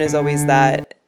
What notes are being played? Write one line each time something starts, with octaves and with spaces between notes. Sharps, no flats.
D3